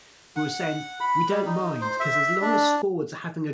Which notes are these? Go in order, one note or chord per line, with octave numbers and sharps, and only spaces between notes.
F#5
B5
G3
D#4
C5
E5
D4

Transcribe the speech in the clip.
But we were saying we don't mind because as long as forwards are having a